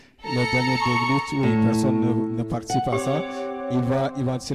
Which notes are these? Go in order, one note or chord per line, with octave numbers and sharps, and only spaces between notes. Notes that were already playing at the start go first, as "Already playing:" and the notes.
A4 A#5 C#7
C#6
A2
F#5
C4 G4 C#5 F#5 D6